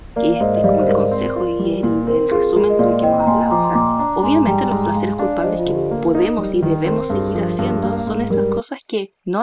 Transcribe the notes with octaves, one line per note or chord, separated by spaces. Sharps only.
A#3 A#4 D5
F5
G#2 C5 D#5
D#5
G3 D5 F5
C5
G#2 A#4 D5
C4
F4
G3
A#2
C4 A#4
F4 G#4
G#3 G#4
D#5
A#2 D5 F5
C4 D#5 G5
A#5
A#2 G#5 C6
F3 A#5 D6
C6
A#2 A#5 D6
D4 A#5 D6
G#2 G#5 C6
G3 G5 A#5
G#2
A#5
G#3 F5 G#5
D4 D5 F5
F3 C5 D#5
F4
D3
G4
A#3 A#4
D#4
G3
D#3
C4 A#4
G2 G#4
F3
G2
A#3
G#2
G3 A#4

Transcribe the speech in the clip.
y este es como el consejo y es el, resumen de lo que hemos hablado. O sea, obviamente los placeres culpables que podemos y debemos seguir haciendo son esas cosas que no